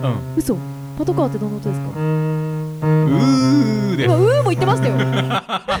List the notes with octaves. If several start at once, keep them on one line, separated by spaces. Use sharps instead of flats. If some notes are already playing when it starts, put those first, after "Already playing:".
Already playing: C3
C#3
C#3
C#3
D#3
D#3
C#3
C3
B2
C3